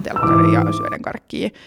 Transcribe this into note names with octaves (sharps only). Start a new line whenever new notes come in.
E6
G#2 E3 D6